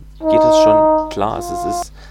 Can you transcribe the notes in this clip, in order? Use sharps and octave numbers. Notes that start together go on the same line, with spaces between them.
D#4
F4